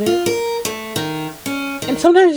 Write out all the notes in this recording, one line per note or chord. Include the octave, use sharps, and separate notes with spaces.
F4
A#4
A3
D#3
C#4
D#3